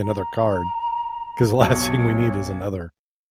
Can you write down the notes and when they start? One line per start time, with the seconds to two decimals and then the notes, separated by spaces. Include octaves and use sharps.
0.02 A#5
1.61 B1 C#5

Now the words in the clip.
another card because the last thing we need is another,